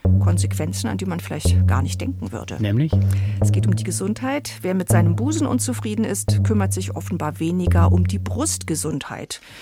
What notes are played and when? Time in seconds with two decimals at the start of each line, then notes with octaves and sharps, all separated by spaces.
0.05 F#2
0.15 G2
1.45 F2
1.54 F#2
2.93 G2
3.27 G#2
3.34 G2
3.42 G#2
3.61 A2
4.90 A2
5.00 G#2
6.28 G#2
6.38 G2
7.67 F2
7.77 F#2